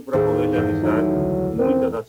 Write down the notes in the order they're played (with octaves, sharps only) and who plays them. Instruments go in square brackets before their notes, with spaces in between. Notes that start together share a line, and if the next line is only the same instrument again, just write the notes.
[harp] D#2 A2 [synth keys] G#4 C5
[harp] E2 G2 G6
[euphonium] F#3 [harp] A3 E4 G#4 [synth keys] D#4
[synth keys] C#2 D3
[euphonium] C4 [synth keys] A#4